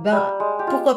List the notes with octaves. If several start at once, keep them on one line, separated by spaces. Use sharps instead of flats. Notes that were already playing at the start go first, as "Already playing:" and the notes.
Already playing: A#3
G3
G#3
G4
F4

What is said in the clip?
ben pourquoi